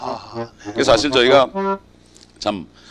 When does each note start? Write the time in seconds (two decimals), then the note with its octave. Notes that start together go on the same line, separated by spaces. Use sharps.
0.03 C3
0.33 A#2
0.64 G#2
0.74 A#2
0.83 G#2
0.94 G#2
1.10 C3
1.25 C3
1.55 G3